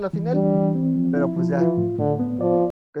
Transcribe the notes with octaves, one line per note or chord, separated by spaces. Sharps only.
E3
G3 D4
E3
C4
F3
E4
F3
E3 F4
A2
A2 D3
B3
F3 D5